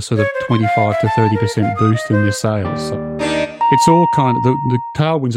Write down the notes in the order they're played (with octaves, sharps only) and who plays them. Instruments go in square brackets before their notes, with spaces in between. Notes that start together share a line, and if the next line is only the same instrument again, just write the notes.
[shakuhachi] C#5
C5
C6
F5
E5
A5
A#4
F5
D#6
D#5
C5
[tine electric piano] D#2 G4 D5
[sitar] D#3 D4 D#4
[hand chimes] A#5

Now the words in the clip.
sort of 25 to 30% boost in their sales. So it's all kind of the, the tailwinds